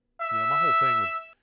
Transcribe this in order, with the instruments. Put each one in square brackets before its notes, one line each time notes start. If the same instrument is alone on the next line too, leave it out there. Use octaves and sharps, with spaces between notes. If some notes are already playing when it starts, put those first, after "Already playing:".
[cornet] E5